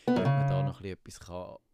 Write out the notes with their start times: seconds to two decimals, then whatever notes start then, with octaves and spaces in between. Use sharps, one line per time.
0.07 B3
0.16 F#2
0.25 C#3